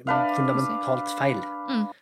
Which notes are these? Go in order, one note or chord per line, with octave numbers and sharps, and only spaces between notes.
D4 B4 F5